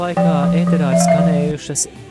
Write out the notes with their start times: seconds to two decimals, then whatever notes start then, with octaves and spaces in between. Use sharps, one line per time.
0.17 F3 G5
0.43 F3
0.67 F3
0.92 F3 E5
1.00 F5
1.08 E5
1.18 F3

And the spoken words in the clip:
laikā ēterā ir skanējušas